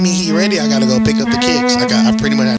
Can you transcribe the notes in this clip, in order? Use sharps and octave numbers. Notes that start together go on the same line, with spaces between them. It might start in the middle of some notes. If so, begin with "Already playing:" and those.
Already playing: F#3
G#3
A3
B3
A3
A3